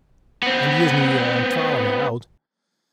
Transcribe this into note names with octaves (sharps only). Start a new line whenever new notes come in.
B3 C4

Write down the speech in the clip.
En die is nu een 12 jaar oud.